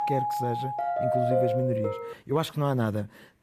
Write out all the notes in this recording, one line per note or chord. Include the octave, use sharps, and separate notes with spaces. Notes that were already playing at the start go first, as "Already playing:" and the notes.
Already playing: G#5
F5
D#5
F5
C5
A#4